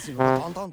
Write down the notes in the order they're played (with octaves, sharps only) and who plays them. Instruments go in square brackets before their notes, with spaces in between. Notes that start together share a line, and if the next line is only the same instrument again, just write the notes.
[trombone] C3